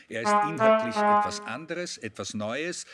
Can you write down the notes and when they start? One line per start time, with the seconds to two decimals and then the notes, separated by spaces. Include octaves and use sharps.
0.25 G#3
0.60 A3
0.95 G#3